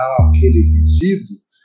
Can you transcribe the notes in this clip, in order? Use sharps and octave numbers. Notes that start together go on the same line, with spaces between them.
D#2